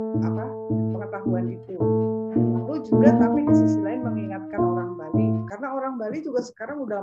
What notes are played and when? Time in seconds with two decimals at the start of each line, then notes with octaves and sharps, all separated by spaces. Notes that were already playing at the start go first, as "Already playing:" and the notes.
Already playing: A3
0.14 A2
0.70 A2
1.26 A#2
1.80 A2 A3
2.36 A#2
2.92 A#2 A3
3.05 A#3
3.19 A#3
3.33 D4
3.47 A2 D#4
4.02 A2
4.58 A#2 F4
5.14 A2